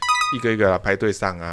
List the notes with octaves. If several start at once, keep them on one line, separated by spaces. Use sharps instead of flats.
B5
D#6
B6
D#6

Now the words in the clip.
一个一个排队上啊。